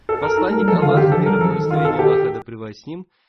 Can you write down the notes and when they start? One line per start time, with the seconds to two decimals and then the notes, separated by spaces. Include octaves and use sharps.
0.09 A4
0.22 A#4
0.37 D#4 A4
0.49 A3
0.52 A#4
0.60 G3
0.68 A4
0.70 F3
0.82 D3 F4
0.93 D#3
0.97 G4
1.04 D3
1.12 A4
1.15 F3
1.26 G3 A#4
1.36 D#3
1.41 F3 A4
1.56 D#3
1.71 F4
1.85 A4
1.99 G4